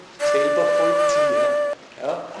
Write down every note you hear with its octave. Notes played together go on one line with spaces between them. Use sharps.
D5